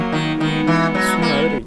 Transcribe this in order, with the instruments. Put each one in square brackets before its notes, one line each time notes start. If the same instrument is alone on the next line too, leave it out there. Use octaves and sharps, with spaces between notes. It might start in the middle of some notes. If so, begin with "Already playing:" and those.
Already playing: [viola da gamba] F#3 A#3
[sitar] D#3
[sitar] D#3 [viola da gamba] G#3 B3
[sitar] E3
F#3
A#3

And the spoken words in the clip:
A su madre.